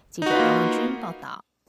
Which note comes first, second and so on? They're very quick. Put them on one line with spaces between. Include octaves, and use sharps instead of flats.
D#4 F#4 B4 F4 A#3